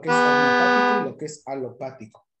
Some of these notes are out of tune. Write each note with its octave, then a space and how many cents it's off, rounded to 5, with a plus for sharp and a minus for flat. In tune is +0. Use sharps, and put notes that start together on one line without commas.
B3 +0 G#4 -45